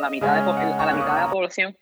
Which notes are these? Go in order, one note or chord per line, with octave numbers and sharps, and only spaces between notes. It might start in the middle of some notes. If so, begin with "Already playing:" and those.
Already playing: D#5
C#3 G#3 C#4
F#5
C#6
C#3 A#3 C#4 F#6
D#6
C#6
A#5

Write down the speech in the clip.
la mitad de, a la mitad de la población,